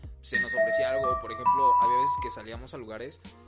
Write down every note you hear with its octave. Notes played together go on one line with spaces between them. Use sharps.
A#6
E5
D6
B5